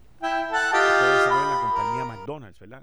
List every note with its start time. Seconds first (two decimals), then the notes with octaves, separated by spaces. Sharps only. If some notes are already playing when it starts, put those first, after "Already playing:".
0.23 E4 G5
0.52 A4 F#5 A5
0.73 F4 G4 D#5
1.30 B5
1.73 A#4